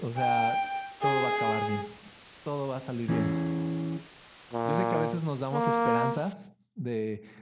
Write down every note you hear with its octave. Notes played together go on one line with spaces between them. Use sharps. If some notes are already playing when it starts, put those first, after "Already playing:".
G5
G#4
E3 C#4 G#4
A#2
A#3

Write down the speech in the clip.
O sea, todo va a acabar bien. Todo va a salir bien. Yo sé que a veces nos damos esperanzas de